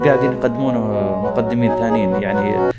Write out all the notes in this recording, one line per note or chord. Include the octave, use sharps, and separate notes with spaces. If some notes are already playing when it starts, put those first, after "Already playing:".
Already playing: B2 F#4 B4
G#3
B2
G#3
F#3 F#4 B4
C#4 F#4
F#3
D#4 G#4
F#3 D#4 G#4
F#4 B4
F#3
F#4 B4
B2 C#4 F#4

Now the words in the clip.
قاعدين يقدمونه مقدمين ثانيين يعني